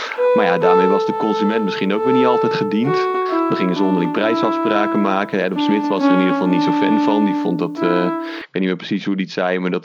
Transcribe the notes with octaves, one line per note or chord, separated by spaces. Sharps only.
B4
A4
A4
A4
F#4
E4
D4
E4
D4
C#4
D4
E4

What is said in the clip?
Maar ja, daarmee was de consument misschien ook weer niet altijd gediend. Dan gingen ze onderling prijsafspraken maken. Adam Smith was er in ieder geval niet zo fan van. Die vond dat, uh, ik weet niet meer precies hoe die het zei, maar dat